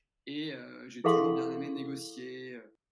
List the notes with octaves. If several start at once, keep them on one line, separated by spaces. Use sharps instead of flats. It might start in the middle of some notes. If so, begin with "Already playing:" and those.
E4 G#4 A4 F5 F#5 C6